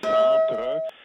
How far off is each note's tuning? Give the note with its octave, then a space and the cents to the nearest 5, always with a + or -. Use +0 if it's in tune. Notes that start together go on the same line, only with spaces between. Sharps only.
E5 -45